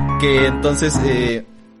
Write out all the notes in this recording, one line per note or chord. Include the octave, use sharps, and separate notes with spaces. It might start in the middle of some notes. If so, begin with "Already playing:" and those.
Already playing: C#2 C#3 A#5
C#6
C#2 C#3 F6
C2 C3 D#3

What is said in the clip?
que entonces eh,